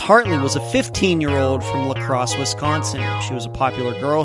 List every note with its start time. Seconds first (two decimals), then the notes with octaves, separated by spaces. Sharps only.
0.25 G#2 A#4 C#5
0.59 A#2
0.93 F#2 G#4 B4
1.27 F#2 G#4 B4
1.62 G#2 A#4 C#5
1.96 A#2
2.29 G#2 G#4 B4
2.64 G#2 A#4 C#5
2.98 G#2 G#4 B4
3.33 A#2
3.66 G#2 G#4 B4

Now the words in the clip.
Hartley was a 15 year old from La Crosse, Wisconsin. She was a popular girl